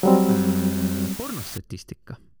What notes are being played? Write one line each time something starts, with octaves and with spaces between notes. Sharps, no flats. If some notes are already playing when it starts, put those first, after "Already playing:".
F#3 G3 C4